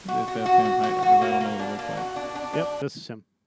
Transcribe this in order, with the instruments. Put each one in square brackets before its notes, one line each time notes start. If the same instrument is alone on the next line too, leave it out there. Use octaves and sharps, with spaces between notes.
[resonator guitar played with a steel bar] F#4
F#4
F#4
F#4
F#4
F#4
A#3
A#3
D4
A#3
F#4
D4
D4
D4